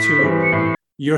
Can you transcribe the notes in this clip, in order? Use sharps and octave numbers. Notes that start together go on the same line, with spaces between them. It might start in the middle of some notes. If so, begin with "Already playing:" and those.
Already playing: A2 B6
E3 G3 C4
C#7
A2 C7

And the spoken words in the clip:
to your